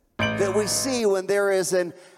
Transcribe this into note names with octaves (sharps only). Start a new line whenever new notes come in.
A1 G6 D7 F#7